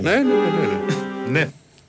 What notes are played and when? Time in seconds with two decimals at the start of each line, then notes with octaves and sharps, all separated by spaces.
0.23 G3 B3 D4 G#4
0.77 G3 C4 G4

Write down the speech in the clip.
Ναι, ναι, ναι, ναι, ναι. Ναι.